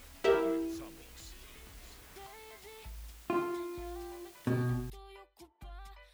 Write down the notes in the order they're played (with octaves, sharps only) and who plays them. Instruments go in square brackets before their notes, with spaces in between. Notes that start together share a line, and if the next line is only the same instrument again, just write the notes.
[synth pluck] E4 G4 A#4 E5
[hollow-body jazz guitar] F4
B2